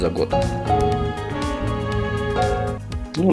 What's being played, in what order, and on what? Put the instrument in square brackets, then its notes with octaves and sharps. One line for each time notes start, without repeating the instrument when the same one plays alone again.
[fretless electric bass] A1 B2 F3 [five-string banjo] C#5 G#5
[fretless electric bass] D#2 A2 D#3 [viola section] G#4 [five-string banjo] A4 F#5
[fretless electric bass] C#3 [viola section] C#4 D4 C#5
[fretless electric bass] D#1 A1 G#2 [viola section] G#4 C#5
[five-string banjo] A#4 C5 F#5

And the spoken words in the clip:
за год. Ну